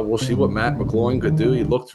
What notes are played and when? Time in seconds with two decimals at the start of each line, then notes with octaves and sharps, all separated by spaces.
0.21 C3
0.34 G2
0.53 G1
0.67 D3
0.80 A#1
0.94 G#2
1.13 F1
1.25 D#3
1.44 D3
1.60 C#2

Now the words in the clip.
we'll see what Matt McGloin could do. He looked